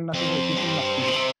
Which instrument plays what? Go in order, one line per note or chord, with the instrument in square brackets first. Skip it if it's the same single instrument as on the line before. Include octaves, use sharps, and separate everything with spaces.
[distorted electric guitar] F2 [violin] C5
[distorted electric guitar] G2 [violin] C5
[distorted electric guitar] C3
D#3
C3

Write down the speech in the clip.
να σε βοηθήσουν να στήσεις.